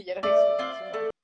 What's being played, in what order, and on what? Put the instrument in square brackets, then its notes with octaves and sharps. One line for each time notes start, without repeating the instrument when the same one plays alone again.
[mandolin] A3 [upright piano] D5
[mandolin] C4 F4
A3